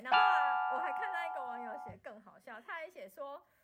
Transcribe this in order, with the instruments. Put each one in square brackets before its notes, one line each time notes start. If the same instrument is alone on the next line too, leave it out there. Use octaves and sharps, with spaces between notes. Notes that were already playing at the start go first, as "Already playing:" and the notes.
[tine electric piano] F#5 G#5 A5 B5 D6 F6